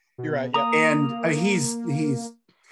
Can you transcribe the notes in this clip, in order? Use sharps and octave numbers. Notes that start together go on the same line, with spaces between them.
B2
A#3 A#5 D#6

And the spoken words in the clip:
You're right. Yep. And uh, he's he's